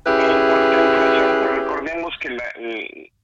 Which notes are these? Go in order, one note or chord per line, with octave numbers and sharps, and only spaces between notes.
C#4 E4 G4 G#4 B4